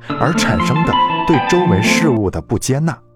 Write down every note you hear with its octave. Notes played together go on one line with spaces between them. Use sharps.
D3 E6
F6
A3 C4
E6
F3 C6
A5
C4
B5
E3 A5
B3 G5
A5
F3
A3 C4